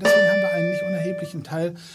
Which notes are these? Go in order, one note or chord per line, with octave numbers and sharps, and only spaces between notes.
D5